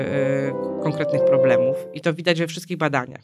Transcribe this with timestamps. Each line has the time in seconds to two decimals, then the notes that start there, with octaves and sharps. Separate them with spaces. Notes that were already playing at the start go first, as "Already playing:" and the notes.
Already playing: B2 G#3 C4
0.08 C5
0.42 G2 E3 G3 C4 D#4 B4
0.77 D5
1.10 A2 F#3 A3 C5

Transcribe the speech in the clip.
konkretnych problemów. I to widać we wszystkich badaniach.